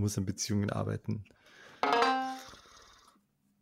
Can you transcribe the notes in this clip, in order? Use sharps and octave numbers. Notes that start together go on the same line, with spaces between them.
C#3
A#3
C4